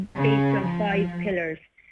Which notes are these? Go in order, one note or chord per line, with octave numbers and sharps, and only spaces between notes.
C#3
F3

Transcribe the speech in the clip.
based on five pillars.